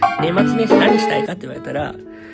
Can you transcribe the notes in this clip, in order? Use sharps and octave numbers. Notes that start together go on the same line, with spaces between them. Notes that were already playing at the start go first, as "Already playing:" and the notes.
F5 G5 C#6
D2
D3 B3
G#3 C4 D#4 A4 A#4 D5
A3 G#4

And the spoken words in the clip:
年末年始何したいかって言われたら、